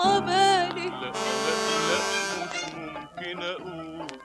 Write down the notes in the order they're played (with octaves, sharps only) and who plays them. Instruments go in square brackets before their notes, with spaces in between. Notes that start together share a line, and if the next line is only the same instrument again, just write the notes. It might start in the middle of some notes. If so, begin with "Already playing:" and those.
[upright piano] C#2
[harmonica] G3 [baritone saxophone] A3